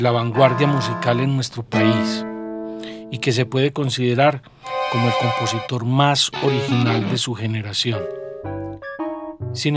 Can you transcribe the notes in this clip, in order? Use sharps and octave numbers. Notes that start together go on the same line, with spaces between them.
A#2 F4 F5
F3 G#3 E4 F4 A5
A3 E4 D#5
C5 D5 F#5 G5 C6 D#6
F#4 A4
C#3 G#4
C#4 F#5
D#4 G4
G2 E3
G4 G#4 C#5 D#5
G1 G2 E4 B4 C#5 G5
C#5 D6 G#6 A6
D#4 E4 D#5 G#5 A#5 C#6
G2 B2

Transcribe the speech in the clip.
la vanguardia musical en nuestro país y que se puede considerar como el compositor más original de su generación. Sin